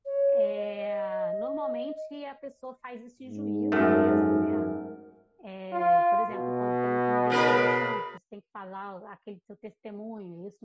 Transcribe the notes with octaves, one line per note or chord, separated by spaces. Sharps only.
C#5
D#5
G#2
F#2 A3 A#4
F4
B2
C#3 A#4 B4